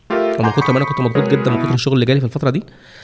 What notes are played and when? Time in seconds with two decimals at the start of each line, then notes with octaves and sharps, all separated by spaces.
0.10 A3 F4 G4 A4 A#4 E5
0.43 F#5 G#5 A#5 C6 D6 G6
0.61 B5 C#6 D#6 B6 C#7
1.15 F#3 G#3 G#4 A#4 B4 C#5
1.48 B2 E4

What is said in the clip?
ومن كتر ما أنا كنت مضغوط جدا من كتر الشغل اللي جالي في الفترة دي